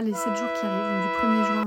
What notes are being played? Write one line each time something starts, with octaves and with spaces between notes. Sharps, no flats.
E4 B4 E5